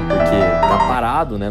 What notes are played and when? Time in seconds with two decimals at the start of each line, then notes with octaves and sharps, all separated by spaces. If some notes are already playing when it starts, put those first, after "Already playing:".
Already playing: E2 E3 G5
0.10 D5
0.20 E2 E5
0.41 E5
0.63 G3 A#5
0.71 C6
0.80 A#5